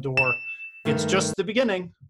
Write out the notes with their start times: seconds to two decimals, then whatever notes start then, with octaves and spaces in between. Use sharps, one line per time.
0.17 E7
0.85 G2 D#3 A3